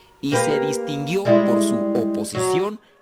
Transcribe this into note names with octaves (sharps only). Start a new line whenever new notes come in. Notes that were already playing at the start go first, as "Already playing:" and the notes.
A#3 G4 B4
G3 G#3 E4
F#3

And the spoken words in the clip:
y se distinguió por su oposición